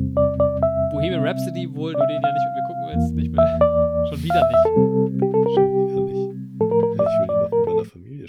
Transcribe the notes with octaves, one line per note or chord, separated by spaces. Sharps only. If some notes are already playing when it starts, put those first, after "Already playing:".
Already playing: E2 C3 G3 C4
D5
D5
E5
C3 G3 C4
D5
E5
F5
E2 E3 A#3
E5
D5
F5
E5
E5
A4
C3 G3 C4
G4
A4
A#4
G4
A2 F3 A3 A4
A#4
A#4
D5
E5
D5
A#4
A4